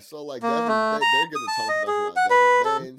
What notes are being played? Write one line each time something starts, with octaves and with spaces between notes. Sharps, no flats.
A#3
A3
A#5
D#6
A5
D#5
G#4
F#5
B4
A4